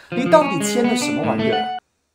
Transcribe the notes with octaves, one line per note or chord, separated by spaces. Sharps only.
F3
F3
C#4
G#3
B3
D4
A2
A3
F#5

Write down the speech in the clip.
你到底签了什么玩意儿啊？